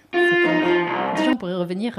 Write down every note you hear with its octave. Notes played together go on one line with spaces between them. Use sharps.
F4
D#4
F3
C2
D#4